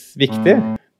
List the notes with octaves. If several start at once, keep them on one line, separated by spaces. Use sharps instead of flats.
A2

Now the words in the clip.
viktig.